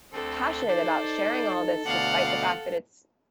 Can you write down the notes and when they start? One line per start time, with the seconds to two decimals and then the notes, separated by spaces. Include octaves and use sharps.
0.12 D2 C4 A4
0.67 D#4 C5 D5
1.86 D2 B2 D5 F5 F#5